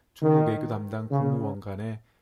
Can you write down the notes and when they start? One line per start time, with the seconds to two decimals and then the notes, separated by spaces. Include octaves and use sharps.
0.22 D#3
1.11 C#3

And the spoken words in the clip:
중국 외교 담당 국무원 간의